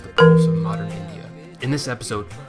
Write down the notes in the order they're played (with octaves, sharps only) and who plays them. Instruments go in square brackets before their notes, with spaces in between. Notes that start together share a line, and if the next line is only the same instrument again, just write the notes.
[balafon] E3 A#4